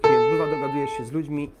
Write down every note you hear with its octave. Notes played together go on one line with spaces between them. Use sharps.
A4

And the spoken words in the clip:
klient bywa, dogadujesz się z ludźmi